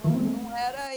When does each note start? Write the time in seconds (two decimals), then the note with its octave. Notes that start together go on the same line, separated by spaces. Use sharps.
0.04 E3
0.10 A#3
0.15 C4
0.20 G#3
0.25 A3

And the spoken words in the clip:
Não, não era